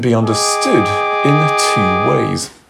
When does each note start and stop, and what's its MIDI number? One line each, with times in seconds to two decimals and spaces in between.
0.23 2.47 68
0.23 2.47 75
0.23 2.47 79
0.23 2.47 86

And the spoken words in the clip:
be understood in two ways.